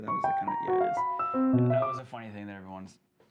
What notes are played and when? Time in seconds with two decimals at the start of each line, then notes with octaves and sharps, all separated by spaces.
0.08 C#6
0.24 G5
0.47 A#5
0.68 F#4
0.81 F5
0.97 B5
1.19 E6
1.34 C4
1.53 B2
1.70 E5
1.82 D6